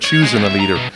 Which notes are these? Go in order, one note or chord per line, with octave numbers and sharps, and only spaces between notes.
C#5
G#3
C2
E5
A#5
B2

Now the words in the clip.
choosing a leader,